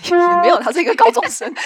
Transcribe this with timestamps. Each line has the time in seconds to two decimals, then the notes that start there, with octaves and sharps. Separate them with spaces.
0.10 F4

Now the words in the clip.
也没有，他是一个高中生，